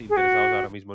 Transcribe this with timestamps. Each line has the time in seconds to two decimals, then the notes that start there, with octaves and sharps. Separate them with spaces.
0.09 G#4
0.16 F#4